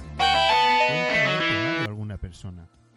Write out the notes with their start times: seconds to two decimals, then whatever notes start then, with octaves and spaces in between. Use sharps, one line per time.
0.20 F#4 G5
0.35 E4
0.49 B3 A5
0.79 D#5
1.10 A3
1.25 F#3
1.40 E3